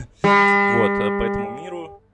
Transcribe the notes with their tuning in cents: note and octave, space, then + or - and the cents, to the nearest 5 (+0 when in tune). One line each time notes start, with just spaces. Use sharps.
G3 +40